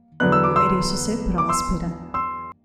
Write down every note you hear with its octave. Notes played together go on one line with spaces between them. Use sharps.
E2 D3 F#3 B3 D4 F#6
E6
D6
C6 E6
D6
C6 E6
C6 E6